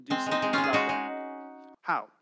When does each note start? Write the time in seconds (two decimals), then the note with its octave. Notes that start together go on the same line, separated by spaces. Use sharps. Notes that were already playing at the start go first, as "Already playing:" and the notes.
0.10 G#3 C4
0.26 G#3
0.31 C4 D#4
0.42 G#3
0.53 G#3 C#4 F4
0.64 G#4
0.73 G#3 D#4 F#4
0.89 G#3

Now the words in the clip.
do something about that. How?